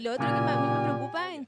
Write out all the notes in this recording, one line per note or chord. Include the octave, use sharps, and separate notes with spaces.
B1 A#2 C#3 A#3 G4 G#5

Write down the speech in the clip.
lo otro que a mí me preocupa, en